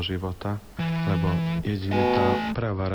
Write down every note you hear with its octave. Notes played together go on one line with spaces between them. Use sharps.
E3
B2 A3 G#5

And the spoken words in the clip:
života, lebo jedine tá pravá